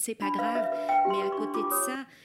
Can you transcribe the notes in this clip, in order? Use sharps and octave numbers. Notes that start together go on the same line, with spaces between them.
D4 B5
B4 F5
B4 E5
B4
B4 G5
G4
C6
B4
C#6
D4
F4 D6
C#5 D#6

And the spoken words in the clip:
c'est pas grave. Mais à côté de ça,